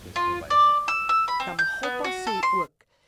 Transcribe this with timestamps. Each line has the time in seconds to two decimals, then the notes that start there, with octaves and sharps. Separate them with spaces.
0.16 F4
0.50 D5
0.88 E6
1.09 E6
1.28 B5
1.40 C4
1.59 G6
1.83 B3
2.04 F#4
2.27 A4
2.43 C6